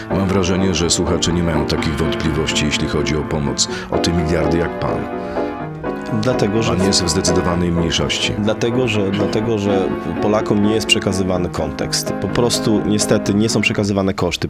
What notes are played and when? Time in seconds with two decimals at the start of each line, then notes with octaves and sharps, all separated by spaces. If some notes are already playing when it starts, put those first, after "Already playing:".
Already playing: A2
0.10 F3 A#3 D4 G4
0.34 A2
0.58 F3 A#3 D4 G4
0.82 A2
1.06 F3 A#3 D4 G4
1.31 A2
1.54 F3 A#3 D4 G4
1.78 A#2
2.02 F3 A3
2.26 A#2
2.50 F3 A3
2.73 A#2
2.97 F3
3.02 A3
3.22 A#2
3.45 F3 A3
3.68 F#3
3.93 B3 D4 F4 G#4
4.18 F#3
4.41 B3 D4 F4 G#4
4.65 F#3
4.88 B3 D4 F4 G#4
5.13 F#3
5.36 B3 D4 F4 G#4
5.60 D#3
5.84 G#3 C#4 F#4 B4
6.08 D#3
6.31 G#3 C#4 F#4 B4
6.56 D#3
6.80 G#3 C#4 F#4 B4
7.04 D#3
7.27 G#3 C#4 F#4 B4
7.52 A2
7.76 F3 G#3 B3
8.00 A2
8.23 F3 G#3 B3
8.47 A2
8.71 F3 G#3 B3
8.94 A2
9.19 F3 G#3 B3
9.43 F3
9.66 A3 C#4 F#4
9.91 F3
10.14 A3 C#4 F#4
10.39 F3
10.63 A3 C#4 F#4
10.87 F3
11.10 A3 C#4 F#4
11.35 D#3
11.57 G#3 C4
11.81 D#3
12.06 G#3 C4
12.29 D#3
12.53 G#3 C4
12.78 D#3
13.01 G#3 C4
13.25 C#3
13.49 F#3 A3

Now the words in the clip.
Mam wrażenie, że słuchacze nie mają takich wątpliwości, jeśli chodzi o pomoc, o te miliardy jak pan. Dlatego, że... Pan jest w zdecydowanej mniejszości. Dlatego że, dlatego, że Polakom nie jest przekazywany kontekst. Po prostu niestety nie są przekazywane koszty.